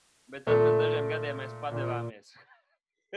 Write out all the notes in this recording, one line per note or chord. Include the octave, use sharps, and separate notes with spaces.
A#2 A3
A#2